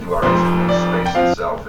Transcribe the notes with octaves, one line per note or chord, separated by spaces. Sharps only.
F1 F2 F3 C4 C5
D5
G5
F3 C4 F5